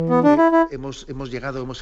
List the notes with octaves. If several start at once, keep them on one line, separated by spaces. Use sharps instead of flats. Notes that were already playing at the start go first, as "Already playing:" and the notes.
Already playing: E3
B3
D4
E4
E4